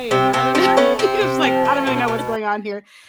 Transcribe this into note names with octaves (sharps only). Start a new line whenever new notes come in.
C3 C4
C3 C4
F3 C4
A3 B3 C#4
C3 C4
C3
F3
A3
B2
B2